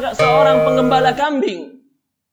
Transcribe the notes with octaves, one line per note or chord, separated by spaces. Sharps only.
D#3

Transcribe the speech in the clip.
seorang penggembala kambing.